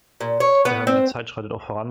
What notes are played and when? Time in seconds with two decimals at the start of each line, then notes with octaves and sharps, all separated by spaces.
0.21 A#2
0.40 C#5
0.65 B3
0.87 C4